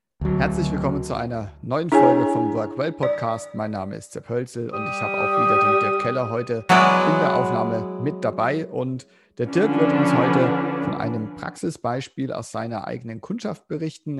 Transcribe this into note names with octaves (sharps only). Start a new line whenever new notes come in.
D2 F#3
D4 E4 G#4 C#5 G#5
D5
G3 D#6
F#3 G#3 B3 E4 B4 D5
D3 F3 C#4 D4 B4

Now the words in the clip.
Herzlich willkommen zu einer neuen Folge vom Workwell Podcast. Mein Name ist Sepp Hölzel und ich habe auch wieder den Dirk Keller heute in der Aufnahme mit dabei. Und der Dirk wird uns heute von einem Praxisbeispiel aus seiner eigenen Kundschaft berichten.